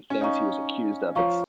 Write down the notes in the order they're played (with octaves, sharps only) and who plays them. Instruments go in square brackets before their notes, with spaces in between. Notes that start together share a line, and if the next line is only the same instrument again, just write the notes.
[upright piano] C#4
[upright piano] D#4 [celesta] C#5 F5 A#5 C#6
[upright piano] F3 F4 [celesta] C#5 F5 A#5 C#6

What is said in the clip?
things he was accused of. It's